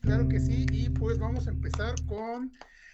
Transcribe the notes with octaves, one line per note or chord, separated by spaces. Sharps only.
D#1 C3